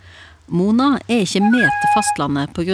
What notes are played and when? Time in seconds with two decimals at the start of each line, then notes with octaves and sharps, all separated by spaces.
1.39 G#5
1.49 F#6
1.58 G#6
1.67 G#5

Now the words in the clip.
Mona er ikke med til fastlandet pga.